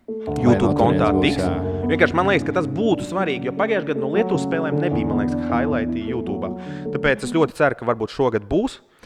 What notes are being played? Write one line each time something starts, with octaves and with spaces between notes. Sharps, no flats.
A3
D2
D2
D3
D3
D2
C#3
F#2
F#2
B3
B3
C#3
G#2
G#2
D4
F#3
F#3
C#3
A3
D4
A3
F#3
C#3
G#4
D3
E2
B3
D4
E2
E2
E4
A3
F#3
F#3
D3
A3
G#3
B3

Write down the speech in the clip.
YouTube no kontā tiks. jā. Vienkārši man liekas, ka tas būtu svarīgi, jo pagājušajā gadā no Lietuvas spēlēm nebija, man liekas, highlighti YouTube. Tāpēc es ļoti ceru, ka varbūt šogad būs.